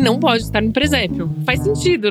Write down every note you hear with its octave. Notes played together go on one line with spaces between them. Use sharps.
C3 F#3 A#3 B3
G#1
E2
D2 C#4
D3 D#3
D#2 B2 D3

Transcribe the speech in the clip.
não pode estar no presépio. Faz sentido,